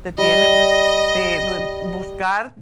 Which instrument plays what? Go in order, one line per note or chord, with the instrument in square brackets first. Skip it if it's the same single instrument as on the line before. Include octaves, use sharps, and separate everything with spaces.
[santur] G3 [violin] D#5